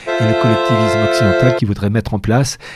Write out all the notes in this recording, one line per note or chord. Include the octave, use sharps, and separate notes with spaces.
F4 A4 C5 E5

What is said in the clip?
et le collectivisme occidental qui voudrait mettre en place.